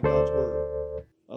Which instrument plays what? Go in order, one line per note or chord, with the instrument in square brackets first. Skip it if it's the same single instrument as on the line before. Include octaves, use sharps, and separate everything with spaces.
[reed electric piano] D2 A4 C5 D5